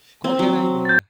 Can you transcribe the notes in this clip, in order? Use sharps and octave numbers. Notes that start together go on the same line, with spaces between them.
C4
F#3
G6 A6